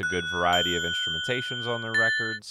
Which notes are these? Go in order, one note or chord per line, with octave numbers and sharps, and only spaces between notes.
F#6
G7
A6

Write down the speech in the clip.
a good variety of instrumentations on their records.